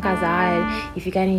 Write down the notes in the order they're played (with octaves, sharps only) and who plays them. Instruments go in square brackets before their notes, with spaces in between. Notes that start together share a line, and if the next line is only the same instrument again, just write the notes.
[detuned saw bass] A3 [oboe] D4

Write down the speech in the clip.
casar e ficarem